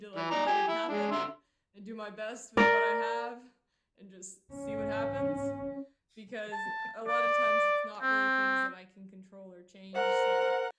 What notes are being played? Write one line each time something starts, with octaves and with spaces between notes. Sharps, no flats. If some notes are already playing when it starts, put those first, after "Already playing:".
E3
D5 D#5 A#5
G4 G#5
E4
G#3 D4
D3 E5 C6
A#4 D5
C#4
A5
D5
C4
A#4 C5 F#5